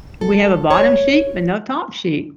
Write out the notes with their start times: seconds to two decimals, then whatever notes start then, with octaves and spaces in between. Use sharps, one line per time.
0.21 A4
0.70 C#5